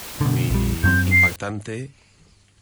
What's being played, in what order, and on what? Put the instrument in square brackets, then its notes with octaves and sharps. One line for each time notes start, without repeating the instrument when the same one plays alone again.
[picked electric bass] B2 D3
A#1 G3
[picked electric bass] F#2 F#3 C4 [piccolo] G6
[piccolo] C7